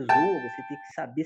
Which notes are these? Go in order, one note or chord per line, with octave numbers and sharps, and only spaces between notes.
G5 A5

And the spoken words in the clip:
zoa, você tem que saber